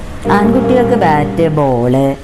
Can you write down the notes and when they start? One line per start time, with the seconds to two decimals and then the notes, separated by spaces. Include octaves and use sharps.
0.25 A#2 G3 A#3 D4 G4 A#4
0.44 C#4
0.64 A#3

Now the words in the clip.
ആൺകുട്ടികൾക്ക് ബാറ്റ് ബോൾ